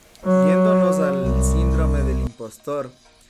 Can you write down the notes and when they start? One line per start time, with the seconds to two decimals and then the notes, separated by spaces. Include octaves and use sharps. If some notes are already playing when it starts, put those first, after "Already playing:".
0.25 F#3
1.23 C2